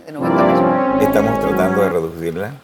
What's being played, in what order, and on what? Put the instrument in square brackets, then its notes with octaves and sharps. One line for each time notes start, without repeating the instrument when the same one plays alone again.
[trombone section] G2 C3 F3 [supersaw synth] A#3 E4 D5 [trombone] C4
[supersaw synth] C#4
[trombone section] G#1
[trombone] F#3